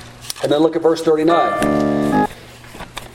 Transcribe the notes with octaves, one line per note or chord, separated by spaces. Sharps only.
D5 D#5 F5
D2
G#1 G#4